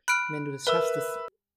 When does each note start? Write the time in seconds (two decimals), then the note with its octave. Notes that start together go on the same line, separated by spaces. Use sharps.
0.08 B5 F6 F#6 D7
0.67 A#4 B4 E5 E6